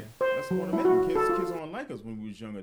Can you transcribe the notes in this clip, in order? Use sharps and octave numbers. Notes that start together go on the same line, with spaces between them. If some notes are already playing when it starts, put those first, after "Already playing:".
C5
F#3
E4
F#4
A4
F4